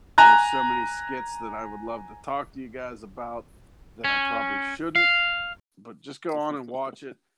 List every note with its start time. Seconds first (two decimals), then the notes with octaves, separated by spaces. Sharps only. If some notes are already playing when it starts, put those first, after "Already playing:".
0.18 G#5 A#5 F#6
4.04 C#4
4.96 F5